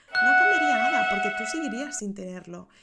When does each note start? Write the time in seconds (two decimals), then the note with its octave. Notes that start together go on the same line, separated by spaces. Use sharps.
0.15 E5 F#5 F#6